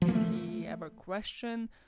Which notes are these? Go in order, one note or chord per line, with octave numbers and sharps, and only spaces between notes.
F3
A#3
A3